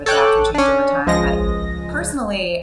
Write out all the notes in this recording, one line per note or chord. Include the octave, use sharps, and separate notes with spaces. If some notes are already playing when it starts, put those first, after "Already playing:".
A4 C#5 G5 D6 F#6
C#4 D4
C#2 F3 G#3 D#5 A#6